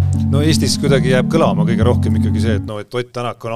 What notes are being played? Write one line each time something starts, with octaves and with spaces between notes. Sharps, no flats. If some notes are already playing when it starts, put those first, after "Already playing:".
Already playing: F#2 C#3
A3 C#4
B3 D4
A3 C#4
G#3 B3
G#3 B3
D2 D3 E3 G#3
F#3 A3
G#3 B3
F#3 A3
E3 G#3
F#3 A3
F#2 C#3 G#3 B3
A3 C#4
B3
A3 C#4
C#4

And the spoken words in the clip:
no Eestis kuidagi jääb kõlama kõige rohkem ikkagi see, et noh, et Ott Tänak on